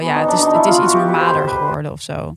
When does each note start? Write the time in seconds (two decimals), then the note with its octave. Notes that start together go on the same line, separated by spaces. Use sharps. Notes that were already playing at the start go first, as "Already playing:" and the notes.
Already playing: B3 F#4 G#4
0.16 D#4
0.28 D4
0.42 D#4
0.55 E4
0.68 F4
0.82 F#4
0.95 G4
1.08 B4
1.20 C5
1.33 C5
1.47 B4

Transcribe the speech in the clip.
Ja, het is, het is iets normaler geworden of zo.